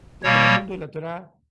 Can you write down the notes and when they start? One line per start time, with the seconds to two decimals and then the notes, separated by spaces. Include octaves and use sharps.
0.23 B2 G3 A#3 C#5